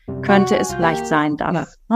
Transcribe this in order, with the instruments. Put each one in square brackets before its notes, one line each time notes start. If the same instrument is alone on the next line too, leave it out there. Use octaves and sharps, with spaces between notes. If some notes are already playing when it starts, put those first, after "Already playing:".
[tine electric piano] F#2 C3 G3
[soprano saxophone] F#4
[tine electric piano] G#5
[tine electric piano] C2 G6 [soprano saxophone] F4
[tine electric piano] A#3 A#4 [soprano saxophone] G4